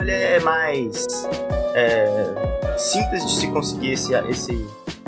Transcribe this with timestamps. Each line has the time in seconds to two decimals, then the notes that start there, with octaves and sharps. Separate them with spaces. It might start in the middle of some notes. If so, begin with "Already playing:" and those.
Already playing: F#1 E2 B2
0.12 B4
0.40 B4
0.68 A#4
0.96 B4
1.24 C#5
1.52 D5
2.36 C#5
2.65 D5
2.93 F#5
3.20 E1 D2 D3 G3 A#3 A#5
4.05 D6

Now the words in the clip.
ele é mais é, simples de se conseguir esse, esse